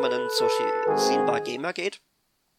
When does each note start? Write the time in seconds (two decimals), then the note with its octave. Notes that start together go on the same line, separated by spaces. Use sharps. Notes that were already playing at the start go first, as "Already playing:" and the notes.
Already playing: A4 B4
0.39 A4 B4
0.87 D#3 G#3 C4 F#4 G#4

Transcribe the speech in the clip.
man dann zum Beispiel sehen bei Gamergate.